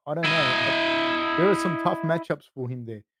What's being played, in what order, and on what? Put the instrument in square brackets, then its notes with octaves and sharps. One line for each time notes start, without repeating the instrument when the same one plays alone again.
[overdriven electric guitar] E4 D#5